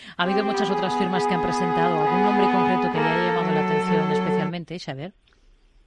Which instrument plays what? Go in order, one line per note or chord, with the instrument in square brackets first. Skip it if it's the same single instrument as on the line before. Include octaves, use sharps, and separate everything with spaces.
[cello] C4 [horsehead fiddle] G4
[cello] B3
[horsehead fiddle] G#4
[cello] B3
[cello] B3 [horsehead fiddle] G#4
[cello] B3
[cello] A#3 [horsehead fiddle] A4
[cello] F#3
F#3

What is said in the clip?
Ha habido muchas otras firmas que han presentado. ¿Algún nombre concreto que le haya llamado la atención especialmente, Xavier?